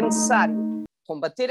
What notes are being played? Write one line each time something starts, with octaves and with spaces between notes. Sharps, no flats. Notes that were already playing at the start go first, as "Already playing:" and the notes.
A3 D#4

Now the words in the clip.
necessário combater